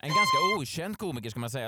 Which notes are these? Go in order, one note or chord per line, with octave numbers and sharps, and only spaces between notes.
C6